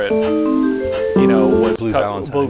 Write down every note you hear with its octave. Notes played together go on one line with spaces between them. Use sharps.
A3 D5
D#4
C4
G4
C5
A4
G3 C4
F4
A3 F4